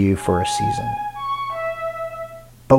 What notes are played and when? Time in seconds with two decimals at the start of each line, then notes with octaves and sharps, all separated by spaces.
0.20 G#5
1.17 C#6
1.54 E5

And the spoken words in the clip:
you for a season. But